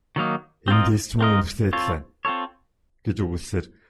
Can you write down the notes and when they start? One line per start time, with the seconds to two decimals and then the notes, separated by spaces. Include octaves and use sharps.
0.16 D#3 F#3 A#3 D#4
0.68 C4 F4 A#4 D#5
1.21 C4 F4 A#4 D#5
1.73 C4 F4 A4 C#5
2.25 C4 F4 A4 C#5